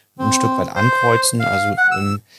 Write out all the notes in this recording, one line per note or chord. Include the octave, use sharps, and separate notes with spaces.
C4
C5
F5
F#5
E6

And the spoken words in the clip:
ein Stück weit ankreuzen. Also ähm,